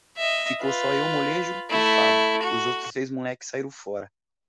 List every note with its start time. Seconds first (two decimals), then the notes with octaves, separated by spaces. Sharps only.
0.17 D#5 E5
0.62 F4 B4
1.70 A3 E4
2.43 F#4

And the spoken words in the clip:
ficou só eu, o Molejo e o Fábio. Os outros três moleques saíram fora.